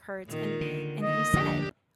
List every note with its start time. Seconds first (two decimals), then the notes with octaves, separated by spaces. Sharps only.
0.27 A#2 D#3
0.61 D3
1.02 D#3 A#3 D#5
1.33 D3 F3 A#3 D4 G4